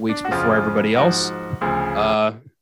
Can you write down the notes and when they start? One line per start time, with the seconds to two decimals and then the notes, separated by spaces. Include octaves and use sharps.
0.09 D4
0.24 F#4
0.31 F2 C#3 F3 F4
0.96 G#2 F3 F#4
1.61 D2 C#3 F3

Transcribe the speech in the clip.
weeks before everybody else. Uh